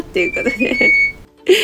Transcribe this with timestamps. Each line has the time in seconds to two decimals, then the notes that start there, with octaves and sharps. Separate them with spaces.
0.19 D7
0.33 D7
0.46 C#7
0.59 D#7
0.72 C#7